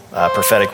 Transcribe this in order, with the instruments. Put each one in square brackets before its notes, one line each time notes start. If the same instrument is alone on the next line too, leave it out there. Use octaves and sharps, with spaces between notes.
[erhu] C5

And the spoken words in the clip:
uh, prophetic